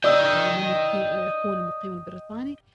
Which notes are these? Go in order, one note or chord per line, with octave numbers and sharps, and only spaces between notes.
D5 D#5 G5 E6